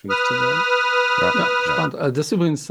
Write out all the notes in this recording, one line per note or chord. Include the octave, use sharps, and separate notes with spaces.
B4 D#6 F6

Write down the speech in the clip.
15 Jahren. Ja, ja spannend. Ja. Also das ist übrigens